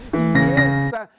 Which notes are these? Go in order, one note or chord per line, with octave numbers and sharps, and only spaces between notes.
E3
C#3 A#6
C#3 A#6